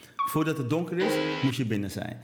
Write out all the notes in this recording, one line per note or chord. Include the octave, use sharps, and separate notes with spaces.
C#6
E2 D#3 C4 E4 G#4 B4